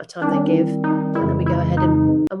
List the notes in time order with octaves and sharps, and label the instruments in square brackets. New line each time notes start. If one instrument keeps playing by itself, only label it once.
[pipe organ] D#3 G3 C4 [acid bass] D4
[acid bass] C#4
D4
D#4
E4
D#4
[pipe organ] F2 C#3 E3 G#3 [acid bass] E4
[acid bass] E4
D#4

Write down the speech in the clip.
of time they give, and that we go ahead and, and